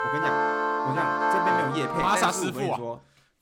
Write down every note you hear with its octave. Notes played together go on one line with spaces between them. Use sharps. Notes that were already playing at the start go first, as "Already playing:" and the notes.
Already playing: A4 C5
A3 D4 F4
A3 D4 F4 A4 C5
A4 C5
A4 C5
A#3 D#4 G4 A#4
G4 A#4
A4